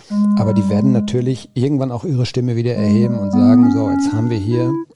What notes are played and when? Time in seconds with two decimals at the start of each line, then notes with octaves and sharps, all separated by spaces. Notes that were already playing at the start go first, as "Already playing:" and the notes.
0.10 G#3
0.40 G3
0.69 G#3
2.75 G#3
3.04 G3
3.33 B3
3.63 C#4
3.85 C#4
4.07 D4
4.51 E4